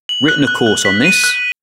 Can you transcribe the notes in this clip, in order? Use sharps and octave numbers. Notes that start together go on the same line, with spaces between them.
F#7
F#6
F#6
F#6
B6
D#7
F#6